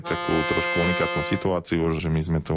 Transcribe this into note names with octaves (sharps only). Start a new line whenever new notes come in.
F3 C5